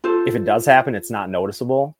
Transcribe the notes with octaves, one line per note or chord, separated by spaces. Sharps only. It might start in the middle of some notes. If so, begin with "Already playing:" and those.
F4 A4 C5